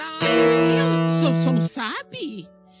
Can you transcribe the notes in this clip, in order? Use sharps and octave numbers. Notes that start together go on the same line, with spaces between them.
E3 A#3 E4 A#4 C#5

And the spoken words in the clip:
Ah, vocês, quem, só, só não sabe?